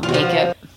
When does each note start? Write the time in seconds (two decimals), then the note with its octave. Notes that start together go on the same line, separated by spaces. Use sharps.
0.03 F4
0.09 F#4
0.14 F3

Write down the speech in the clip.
make it